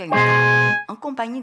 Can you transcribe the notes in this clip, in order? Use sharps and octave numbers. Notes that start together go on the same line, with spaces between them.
B2 G#3 C5 G#5